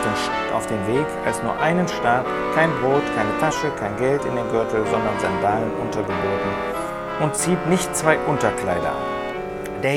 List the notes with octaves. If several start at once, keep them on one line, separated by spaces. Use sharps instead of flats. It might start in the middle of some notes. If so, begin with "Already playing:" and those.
Already playing: B2 G#3 B3 D4
A2 F#3 A3 D4 A4
D#3 F#3 A#3 A#4
A#4
A2 F3 G#3 B3 A#4
B4
F#2 D3 F#3 B3 D4
C5
A#2 F#3 B3 D4
C5
F#2 C#3 E3 B4
A#2 G3 C4 A#4
C3 D#3 G3 A#3
E4
G2 D#3 F#3
G2 E3 G#3 B3 D4 D#4
D#4
C#3 F3 G#3 E4
E4
F#2 D3 F3
D#4
F#2 C#3 F#3 B3 D#4
E4
B2 G#3 C#4
F#4
G2 D3 F#3